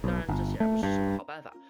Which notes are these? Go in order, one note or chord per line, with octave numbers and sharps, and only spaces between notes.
B1
G1
A3
G2